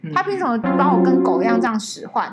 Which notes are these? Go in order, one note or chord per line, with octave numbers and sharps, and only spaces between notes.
F#3 C4 C#4 F4